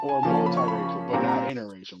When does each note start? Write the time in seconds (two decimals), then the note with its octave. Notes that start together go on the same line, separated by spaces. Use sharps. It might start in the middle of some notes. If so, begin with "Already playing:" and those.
Already playing: A5
0.09 G#5
0.23 C#3 F3 A#3 C#4 A5
0.34 A5
0.46 B5
0.57 C#6
0.68 B5
1.13 A#2 G3 C4 A#5
1.28 A#5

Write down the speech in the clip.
or multiracial, but not interracial,